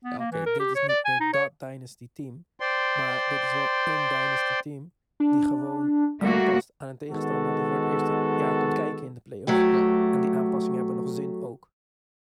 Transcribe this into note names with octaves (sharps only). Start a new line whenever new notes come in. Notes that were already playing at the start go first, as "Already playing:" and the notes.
B3
A#3
E3
A#4
G4
C#5
D5
G#5
D#4
C#5
C5 D5 G5 C6
D4
G3 A3 A#3 F#4
D#3 G#3 B3 F#4 A4
F#3 A3 G4